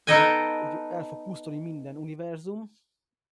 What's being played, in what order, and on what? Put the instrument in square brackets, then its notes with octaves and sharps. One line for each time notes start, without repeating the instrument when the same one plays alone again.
[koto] B3 D#4 A4 D#5 G5 G#5